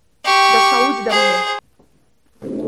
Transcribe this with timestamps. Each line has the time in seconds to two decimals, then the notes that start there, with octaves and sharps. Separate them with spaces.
0.25 G4 C#6
1.10 G#4 C5